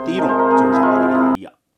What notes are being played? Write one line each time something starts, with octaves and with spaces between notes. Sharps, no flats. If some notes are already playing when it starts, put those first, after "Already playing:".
Already playing: C3 G#4 C5
F3 G#3 A#4
C5
A#4
C3 G#4
E4
F3 G#3 F4
C3 E4